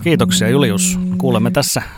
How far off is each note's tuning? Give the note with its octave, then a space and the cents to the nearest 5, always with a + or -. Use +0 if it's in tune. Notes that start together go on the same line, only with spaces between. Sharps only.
F#3 -25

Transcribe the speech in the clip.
kiitoksia Julius. Kuulemme tässä